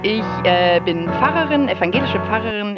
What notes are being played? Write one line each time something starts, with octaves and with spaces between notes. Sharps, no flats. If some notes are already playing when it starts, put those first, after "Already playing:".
Already playing: E2 B2 F#3
E2 B2 F#3
F#2 E3 C#4 A4
F#2 E3 C#4 A4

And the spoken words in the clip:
ich äh, bin Pfarrerin, evangelische Pfarrerin